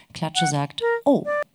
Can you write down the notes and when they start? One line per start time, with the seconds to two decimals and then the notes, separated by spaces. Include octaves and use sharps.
0.35 F#5
0.81 A#4
1.25 D5